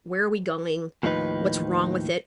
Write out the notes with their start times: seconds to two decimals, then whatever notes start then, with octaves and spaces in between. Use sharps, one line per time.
1.03 D#2 A2 F3 D#4 B4